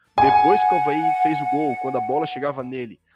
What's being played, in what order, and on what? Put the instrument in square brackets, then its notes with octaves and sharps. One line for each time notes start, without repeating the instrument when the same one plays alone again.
[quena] F#5 [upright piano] G#5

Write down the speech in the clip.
Depois que o Havaí fez o gol, quando a bola chegava nele,